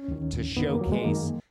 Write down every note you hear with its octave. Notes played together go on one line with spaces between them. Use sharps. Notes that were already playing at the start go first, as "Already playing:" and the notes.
Already playing: C#4
D#2 D#3
F#2 D#3 B3
A#3
F#3
G#3
F#2 D#3 A#3